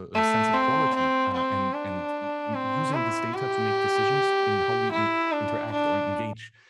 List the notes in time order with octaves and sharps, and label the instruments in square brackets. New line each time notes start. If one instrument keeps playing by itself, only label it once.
[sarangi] A3
C4
C4
C4
D4
C4
E4
G4
E4
D4
D4